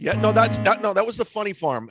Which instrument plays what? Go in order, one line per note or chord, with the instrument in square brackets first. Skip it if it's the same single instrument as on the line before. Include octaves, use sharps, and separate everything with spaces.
[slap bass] A2 [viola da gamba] G#3 B3 C#4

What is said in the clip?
Yeah, no, that's that. No, that was the Funny Farm.